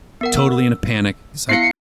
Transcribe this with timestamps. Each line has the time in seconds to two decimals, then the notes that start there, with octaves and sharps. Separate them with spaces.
0.21 B3 A#4 F#5
0.37 E6
1.49 B3 E4 F5 C7 C#7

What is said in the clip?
totally in a panic. He's like